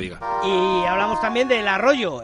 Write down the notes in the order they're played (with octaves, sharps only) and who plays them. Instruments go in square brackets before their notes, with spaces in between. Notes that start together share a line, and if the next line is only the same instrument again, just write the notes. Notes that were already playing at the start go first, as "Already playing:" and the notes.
[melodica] G3 F4 G4 A#4
D#4 F4
F#4 G#5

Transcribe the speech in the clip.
diga? Y hablamos también del Arroyo,